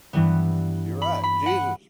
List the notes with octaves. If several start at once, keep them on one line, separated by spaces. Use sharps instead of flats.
G2 E3 G3 B3
B5
B5
F#5